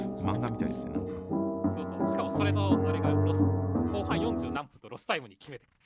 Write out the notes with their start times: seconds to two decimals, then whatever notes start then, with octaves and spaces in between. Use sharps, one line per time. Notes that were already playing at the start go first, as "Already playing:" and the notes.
Already playing: B1 B2 G3
0.24 B1
0.60 B2 G3
0.95 F#2
1.29 E3 G3 C#4 E4
1.64 F#2
1.99 E3 G3 C#4 E4
2.35 G1
2.69 F#2 C#3
3.04 G1
3.39 F#2 C#3
3.75 E2
4.10 C#3 E3